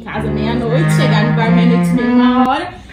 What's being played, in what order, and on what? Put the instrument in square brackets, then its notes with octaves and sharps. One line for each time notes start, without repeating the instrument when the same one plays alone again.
[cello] D2
D#3 G#3
F3
B3